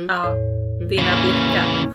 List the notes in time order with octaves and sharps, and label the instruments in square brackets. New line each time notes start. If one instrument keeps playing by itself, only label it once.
[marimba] E2 A2 C#5
[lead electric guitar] C#3 E3 [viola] A#3 C#4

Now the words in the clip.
Mm. ja. Mm. Dina blickar.